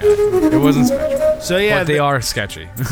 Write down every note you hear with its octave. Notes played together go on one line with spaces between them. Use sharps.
G#4
G#4
F#4
D#4
D#4
C#4
B3
C#5
D#5
C#5
D#5